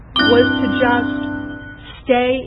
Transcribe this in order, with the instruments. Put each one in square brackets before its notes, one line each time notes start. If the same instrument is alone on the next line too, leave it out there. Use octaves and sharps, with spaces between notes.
[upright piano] G2 E4 D6 [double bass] C4 [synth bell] F#6 G7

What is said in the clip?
was to just stay